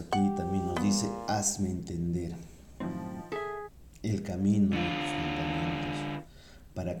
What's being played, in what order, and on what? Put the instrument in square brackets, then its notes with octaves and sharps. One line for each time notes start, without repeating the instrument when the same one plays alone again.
[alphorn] G4 [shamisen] F#5
[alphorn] A#2 [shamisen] B3
[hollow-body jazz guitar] F#2 A2 C4 [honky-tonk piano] D#3 F3
[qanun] G#4 [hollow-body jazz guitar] A4 E5 [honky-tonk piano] B6
[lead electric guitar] D3 F4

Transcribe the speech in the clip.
aquí también nos dice, hazme entender el camino de tus mandamientos, para